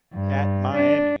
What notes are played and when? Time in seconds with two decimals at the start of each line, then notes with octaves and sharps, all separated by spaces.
0.13 G2
0.74 D4